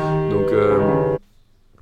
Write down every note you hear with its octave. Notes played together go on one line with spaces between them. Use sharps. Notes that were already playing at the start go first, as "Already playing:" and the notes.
Already playing: D#3 G4
G4
B4
G4
C#3 E4
D#3
C#3 B4